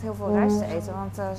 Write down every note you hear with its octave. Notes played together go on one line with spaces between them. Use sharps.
G#3